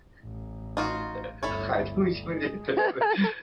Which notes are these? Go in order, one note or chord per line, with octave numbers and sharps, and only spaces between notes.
A1
D#4 F4 F#4
G1 D2 E4 A4 C#5
G#3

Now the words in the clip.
海豚兄弟，对对，